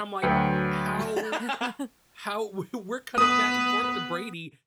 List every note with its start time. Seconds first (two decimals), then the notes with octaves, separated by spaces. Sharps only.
0.22 D2 F#3 B4 G5 C#7
3.18 B3 B4 D#6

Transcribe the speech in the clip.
I'm like, "How how we're cutting back and forth to Brady